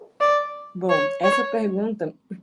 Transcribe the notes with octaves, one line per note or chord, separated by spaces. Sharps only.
D5
C#5
C#5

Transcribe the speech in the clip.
Bom, essa pergunta,